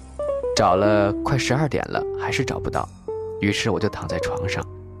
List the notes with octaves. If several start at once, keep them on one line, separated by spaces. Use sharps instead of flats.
D5
C#5
B4
D5
C#5
E4
G4
A4
C#5
B4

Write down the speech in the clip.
找了快十二点了，还是找不到。于是我就躺在床上，